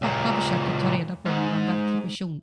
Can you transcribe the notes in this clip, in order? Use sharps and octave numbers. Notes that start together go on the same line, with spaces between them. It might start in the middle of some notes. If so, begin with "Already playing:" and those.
C#2 A#2
G#2